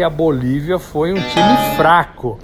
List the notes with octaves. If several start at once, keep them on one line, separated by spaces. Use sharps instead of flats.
B2 D4
C#2 A2 D#5 G#5